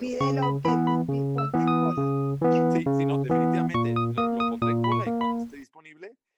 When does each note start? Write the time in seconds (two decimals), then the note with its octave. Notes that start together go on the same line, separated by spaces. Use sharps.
0.21 C#3 C#6
0.42 B5
0.65 E3 B3 B5
0.87 B5
1.09 C#3
1.38 E6
1.53 E3 B3
1.68 D#6
1.98 C#3
2.41 E3 B3
2.86 C#3
3.30 E3 B3
3.74 A#2 C#6
3.96 D#6
4.18 A#3 D#6
4.40 D#6
4.62 A#2 D#6
4.84 B5
4.92 C#6
5.06 A#3
5.21 B5